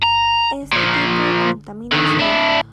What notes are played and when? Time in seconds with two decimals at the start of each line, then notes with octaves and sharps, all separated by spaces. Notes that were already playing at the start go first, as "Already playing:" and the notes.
0.03 A#5
0.72 A#2 F3
1.92 D3 D#3
2.19 D4 E4